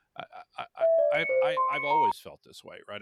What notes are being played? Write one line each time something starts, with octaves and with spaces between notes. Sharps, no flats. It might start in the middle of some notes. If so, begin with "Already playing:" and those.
E5
D5
C#7
C5
C6
C#7
A#5